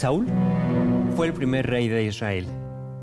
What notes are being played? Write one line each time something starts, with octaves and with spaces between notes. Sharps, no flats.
E2 B2 F#3 B3